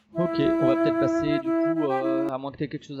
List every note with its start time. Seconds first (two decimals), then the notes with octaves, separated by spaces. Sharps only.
0.13 E4
1.43 E4
1.75 E4
1.88 G4
2.02 E4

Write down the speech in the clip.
Ok, on va peut-être passer du coup, euh, à moins que tu aies quelque chose